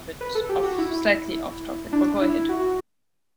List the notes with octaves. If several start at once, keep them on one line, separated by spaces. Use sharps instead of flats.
B4
A4
G4
F#4
E4
D4
E4
F#4